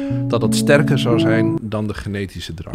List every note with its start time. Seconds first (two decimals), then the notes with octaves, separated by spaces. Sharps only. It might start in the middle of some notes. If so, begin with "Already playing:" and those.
Already playing: C#4
0.10 B2
0.45 A3
0.78 C#3
1.11 E3 E4